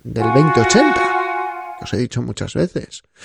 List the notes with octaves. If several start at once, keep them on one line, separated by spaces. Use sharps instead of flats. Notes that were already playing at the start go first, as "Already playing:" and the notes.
F4 F#4 F#5 G#5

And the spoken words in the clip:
del 2080, que os he dicho muchas veces.